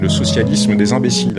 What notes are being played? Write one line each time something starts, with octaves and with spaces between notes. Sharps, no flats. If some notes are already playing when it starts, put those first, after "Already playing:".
Already playing: F#2 C#3 E3 G#3 E5
D#5
C#5
D#5
A#2 G#3 B4
G#4
B2 F#3 G#4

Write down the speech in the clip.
le socialisme des imbéciles.